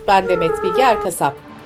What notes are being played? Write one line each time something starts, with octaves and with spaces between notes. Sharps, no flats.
A#4
A4
G#4
A4
G#4